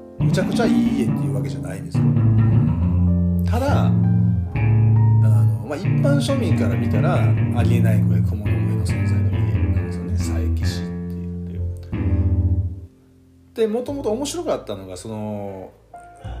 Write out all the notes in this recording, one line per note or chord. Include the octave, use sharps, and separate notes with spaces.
D3 F3
E3 G3
A3 C#4
A3 C#4
A#3 D4
A3 C#4
C#3 E3
A#2 D3
A2 C#3
A2 C#3
A#2 D3
E2
F2
F2 A2
A2 C#3
A#2 D3
G2 A#2
G2 A#2
G2 A#2
A#2 D3
A2 C#3
G2 A#2
F2 A2
F2 A2
G2 A#2
F2 A2
E2 G2
F2
E2
F2
E2 G2